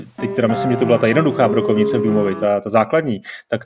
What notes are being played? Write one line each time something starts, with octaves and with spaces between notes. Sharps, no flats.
G3
C3 F5
E3
G3
G#3
C#3
E3